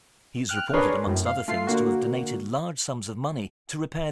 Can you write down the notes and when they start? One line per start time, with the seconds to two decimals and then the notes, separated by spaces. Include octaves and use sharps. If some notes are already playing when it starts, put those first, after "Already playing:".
0.49 G5 F6 F#6
0.73 D4 G#4 A#4 B4 C#5 C6
1.07 F#2 A2
1.26 F5
1.48 A3 F4 C7
1.67 D3 A#3 F#4